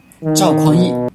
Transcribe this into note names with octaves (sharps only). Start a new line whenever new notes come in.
D#3
B2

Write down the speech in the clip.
赵匡胤